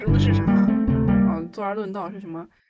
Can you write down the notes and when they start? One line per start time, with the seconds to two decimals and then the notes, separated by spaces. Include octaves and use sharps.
0.07 G1 G2 D3 E3
0.28 E3
0.47 G3 A#3
0.68 A3 C4
0.87 D2 C3 A3 C4
1.08 G3 A#3